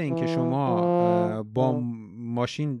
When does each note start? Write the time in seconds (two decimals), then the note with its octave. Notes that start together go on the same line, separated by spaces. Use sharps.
0.08 E3
0.67 F3
1.56 D3